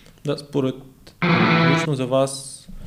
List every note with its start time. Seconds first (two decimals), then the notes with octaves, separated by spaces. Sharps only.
1.23 F3
1.29 E3
1.34 A#2
1.39 A2
1.45 E3